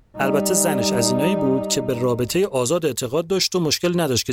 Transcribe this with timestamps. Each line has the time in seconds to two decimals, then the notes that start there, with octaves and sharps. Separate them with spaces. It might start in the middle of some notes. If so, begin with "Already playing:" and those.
0.16 G3 D#4